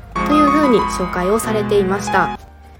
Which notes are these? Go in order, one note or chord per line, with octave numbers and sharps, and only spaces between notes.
F2 F3 G#3 C#6
D#6
C#6
B5
B5
B2 G#3
G#5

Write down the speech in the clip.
というふうに紹介をされていました。